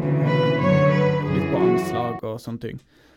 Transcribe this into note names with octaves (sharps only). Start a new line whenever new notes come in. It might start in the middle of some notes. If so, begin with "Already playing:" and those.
Already playing: D2 C#3 E3
B4
F#2 D3 F#3 C#5
B4
F#2 E3 G#4
F#4